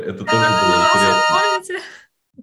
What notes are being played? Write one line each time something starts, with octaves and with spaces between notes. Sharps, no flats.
D#5 A#5 F6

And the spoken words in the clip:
Это как тоже он было назывался, интересно. помните?